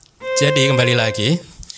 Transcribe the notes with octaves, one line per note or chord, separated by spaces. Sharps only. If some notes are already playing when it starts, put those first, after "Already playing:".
C5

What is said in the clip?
jadi kembali lagi